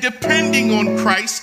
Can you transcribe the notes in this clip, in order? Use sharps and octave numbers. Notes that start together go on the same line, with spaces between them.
A2 F#3 E5
C#5